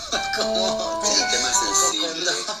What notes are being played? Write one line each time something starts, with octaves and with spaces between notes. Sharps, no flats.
G5
A3
E4
G#3
F#5
G3
G4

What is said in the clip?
como, pero sí, es más sensible.